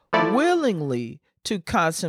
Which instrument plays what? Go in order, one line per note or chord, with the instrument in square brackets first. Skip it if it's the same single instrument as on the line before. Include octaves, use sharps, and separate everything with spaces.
[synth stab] F3 A3 E4 A4 D5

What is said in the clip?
willingly to,